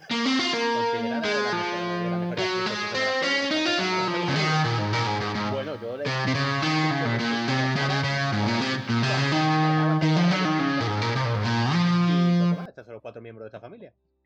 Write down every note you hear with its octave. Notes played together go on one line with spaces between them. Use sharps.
A#3
C4
F4
A#3
G#3
F3
F#3
G#3
C4
C#4
D#4
F4
F#3
F3
C#3
D#3
A#2
G#2
A#2
G#2
G#2
G#2
C3
C3
C#3
D#3
C#3
A#2
A#2
C3
C#3
C#3
C#3
G#2
A#2
C3
A#2
C3
C#3
D#3
D#3
F3
F#3
D#3
C#3
A#2
G#2
A#2
C3
A#2
G#2
A#2
F3